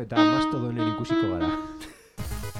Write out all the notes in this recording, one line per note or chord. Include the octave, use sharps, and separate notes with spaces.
D#4
D#4
E4
D#4